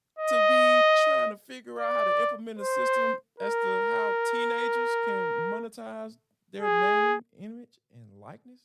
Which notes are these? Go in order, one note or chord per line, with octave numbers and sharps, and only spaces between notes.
D#5
D5
C5
A#4
G#4